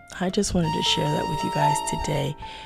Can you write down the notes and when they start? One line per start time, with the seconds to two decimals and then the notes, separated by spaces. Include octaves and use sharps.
0.64 A#5
1.58 E5 A5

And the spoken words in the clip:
I just wanted to share that with you guys today.